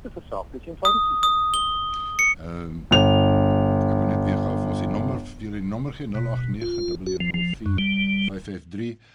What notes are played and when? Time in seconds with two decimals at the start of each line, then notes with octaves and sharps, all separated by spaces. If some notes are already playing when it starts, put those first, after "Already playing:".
0.85 D#6
1.23 D#6
1.54 G7
2.19 C#7
2.91 G1 F7
6.15 B2
6.62 F4
7.07 F#4
7.20 F3
7.34 F3
7.66 F#2
7.78 G3